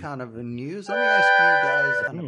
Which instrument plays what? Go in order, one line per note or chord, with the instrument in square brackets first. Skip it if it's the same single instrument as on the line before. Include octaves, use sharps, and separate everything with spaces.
[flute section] B4 D5 F#6 [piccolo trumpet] G5